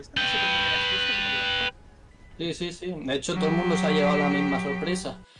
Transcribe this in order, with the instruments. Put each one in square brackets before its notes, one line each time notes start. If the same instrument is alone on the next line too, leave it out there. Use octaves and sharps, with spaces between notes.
[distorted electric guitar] B4 G5
[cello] F#3 G4